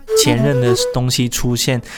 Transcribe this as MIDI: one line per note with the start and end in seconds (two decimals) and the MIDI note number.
0.09 0.23 69
0.25 0.33 62
0.37 0.49 57
0.51 0.62 71
0.65 0.74 66
0.77 0.89 71